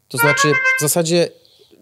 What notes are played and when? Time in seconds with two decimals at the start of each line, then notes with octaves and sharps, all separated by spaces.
0.18 A#4
0.26 C5
0.38 C#5
0.52 C5
0.64 C5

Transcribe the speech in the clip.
To znaczy, w zasadzie